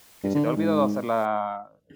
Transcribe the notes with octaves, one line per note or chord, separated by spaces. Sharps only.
G2
D3
D#3
G#2